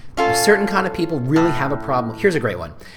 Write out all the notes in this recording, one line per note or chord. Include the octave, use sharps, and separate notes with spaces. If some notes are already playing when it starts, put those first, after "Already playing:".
C#4 F4 A4
A2